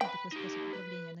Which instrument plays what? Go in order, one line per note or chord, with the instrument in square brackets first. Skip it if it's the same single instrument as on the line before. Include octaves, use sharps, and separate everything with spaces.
[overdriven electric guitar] B4 B5 [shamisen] G5
[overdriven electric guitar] D#4 G4
B4